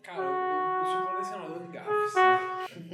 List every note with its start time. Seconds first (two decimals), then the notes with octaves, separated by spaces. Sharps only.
0.17 F#4
1.87 G#4
2.16 F#4